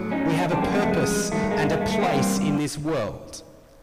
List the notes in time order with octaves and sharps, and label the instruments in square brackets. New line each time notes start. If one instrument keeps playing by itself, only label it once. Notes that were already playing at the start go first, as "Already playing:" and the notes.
Already playing: [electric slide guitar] A2 F#3
C#4 D#4
F2 C#3 E3 G3 C4 D4
A#3 C4
A3 B3
A3
G#3
G2 D#3 F#3 A3
G#3 A#3
G#3 A#3
A3
A3
A#3 C4
G2 E3 G3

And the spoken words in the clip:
We have a purpose and a place in this world.